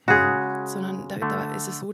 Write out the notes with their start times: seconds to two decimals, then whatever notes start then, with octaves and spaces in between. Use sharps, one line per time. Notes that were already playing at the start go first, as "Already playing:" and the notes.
0.08 C#3 G#3 C#4 F#4 G#4
1.22 D3 A3